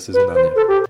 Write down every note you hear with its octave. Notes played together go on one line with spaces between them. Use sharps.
B4
C5
A4
G4